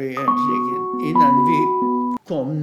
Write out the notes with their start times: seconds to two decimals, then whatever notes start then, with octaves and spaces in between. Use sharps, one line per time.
0.17 D#6
0.28 B3 C#6
0.49 F#4
0.72 F#4
0.93 B3
1.15 B3 B5
1.37 F#4
1.59 F#4
1.82 B3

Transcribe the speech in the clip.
egentligen innan vi kom